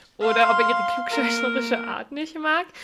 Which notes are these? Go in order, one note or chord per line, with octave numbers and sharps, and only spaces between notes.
F5 C6
A#3 A#4